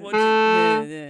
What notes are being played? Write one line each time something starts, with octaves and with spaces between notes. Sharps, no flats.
A3